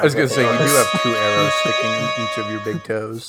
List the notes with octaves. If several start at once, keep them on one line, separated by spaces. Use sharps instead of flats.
C#5 D#5